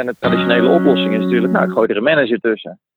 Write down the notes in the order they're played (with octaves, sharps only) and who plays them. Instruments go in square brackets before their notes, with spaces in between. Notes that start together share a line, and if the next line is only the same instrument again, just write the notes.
[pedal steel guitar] F#3 C#4 D#5 F6